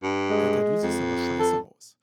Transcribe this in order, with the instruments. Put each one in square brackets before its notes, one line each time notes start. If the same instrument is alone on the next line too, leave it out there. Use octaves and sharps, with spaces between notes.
[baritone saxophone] G2
[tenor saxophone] G#3
[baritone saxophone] F2
[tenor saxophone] A4